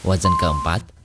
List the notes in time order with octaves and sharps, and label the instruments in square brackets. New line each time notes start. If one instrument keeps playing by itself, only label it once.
[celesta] C6